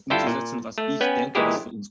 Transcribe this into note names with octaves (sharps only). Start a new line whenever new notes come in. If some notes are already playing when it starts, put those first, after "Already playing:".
G2 D3 E4 F4 A4 G5
A#2
A3
B3 C#4 B4 G5 G#5
A#2 E3 G#3 E4 G4 G#4